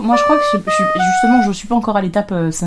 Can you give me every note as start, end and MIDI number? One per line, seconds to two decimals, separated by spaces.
0.13 0.56 74
0.67 0.97 75
0.99 1.44 78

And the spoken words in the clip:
Moi, je crois que je, je justement, je suis pas encore à l'étape euh, c'est